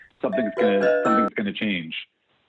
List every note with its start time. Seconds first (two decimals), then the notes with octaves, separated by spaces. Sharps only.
0.33 E5
0.57 F#4 B4 F5
0.81 D4 B4 C5 D#5
1.05 C#4 E4 E6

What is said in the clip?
something's gonna something's gonna change.